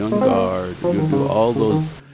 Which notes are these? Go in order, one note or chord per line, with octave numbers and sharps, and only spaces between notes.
G#3
C4
A#3
F3
D#3
C#3
C#3
D#3